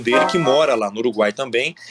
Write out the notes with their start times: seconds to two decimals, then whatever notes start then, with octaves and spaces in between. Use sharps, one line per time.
0.12 F#3 C4 D#4 C5
0.26 E5
0.40 A3 D#4 F#4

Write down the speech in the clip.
dele que mora lá no Uruguai também,